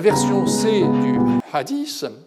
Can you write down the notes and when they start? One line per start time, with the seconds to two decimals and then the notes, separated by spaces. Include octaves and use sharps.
0.10 C#3 G3 B3 A#5
0.46 C#3 G#3 B3
0.80 C#3 G#3 B3
1.16 A#2 G3 B3